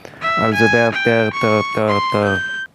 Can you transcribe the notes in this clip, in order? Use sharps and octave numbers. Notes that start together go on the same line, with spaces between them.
E5
G#5
G5
C#6
C6
G6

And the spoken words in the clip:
Also der, der, der, der, der